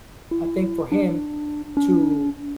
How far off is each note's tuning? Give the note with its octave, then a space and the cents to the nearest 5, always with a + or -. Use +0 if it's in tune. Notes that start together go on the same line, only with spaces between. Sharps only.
E4 +30
D4 +15
D4 -45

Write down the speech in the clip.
I think for him to